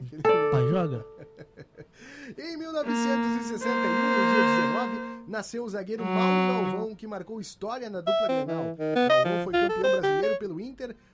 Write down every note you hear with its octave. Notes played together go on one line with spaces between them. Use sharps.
A4 D5
A#3
A#3 C5
F#3
E5
C4
E3
D#3
B3
D#5
F3
F4
A4
C5
G4
C#5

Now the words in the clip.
Aquele. Pai joga? Em 1961, no dia 19, nasceu o zagueiro Mauro Galvão, que marcou história na dupla Grenal. Galvão foi campeão brasileiro pelo Inter,